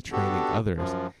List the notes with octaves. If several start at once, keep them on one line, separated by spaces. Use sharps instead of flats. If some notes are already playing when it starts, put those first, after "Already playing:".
B3 D4 F#4 G4 A4
F#2 F3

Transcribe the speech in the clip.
training others.